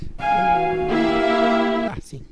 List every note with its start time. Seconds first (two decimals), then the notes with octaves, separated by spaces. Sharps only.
0.19 F5 G#5
0.55 F#4 F5
0.90 A#3 E4 G4 E5